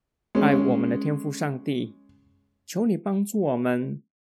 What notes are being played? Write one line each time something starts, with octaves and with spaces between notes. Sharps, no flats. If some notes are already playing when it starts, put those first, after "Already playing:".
G#3 C#4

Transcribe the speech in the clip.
爱我们的天父上帝，求你帮助我们，